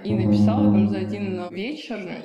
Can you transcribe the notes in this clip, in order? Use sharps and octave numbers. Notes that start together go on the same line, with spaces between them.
A2
G#2
G#2